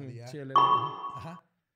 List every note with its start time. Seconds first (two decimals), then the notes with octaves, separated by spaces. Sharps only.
0.56 B5 C#6